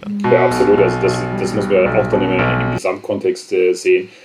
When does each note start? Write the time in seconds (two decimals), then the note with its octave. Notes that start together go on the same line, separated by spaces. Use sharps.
0.24 B2
0.51 B1
0.77 B1
1.04 B1
1.32 G3
1.58 G3
1.85 B1
2.12 B2
2.39 B1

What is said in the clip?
dann. Ja, absolut. Also das, das muss man auch dann immer im Gesamtkontext äh, sehen.